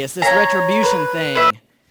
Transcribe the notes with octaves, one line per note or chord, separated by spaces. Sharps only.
C#5 A#5
B4
B4 E5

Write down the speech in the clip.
It's this retribution thing.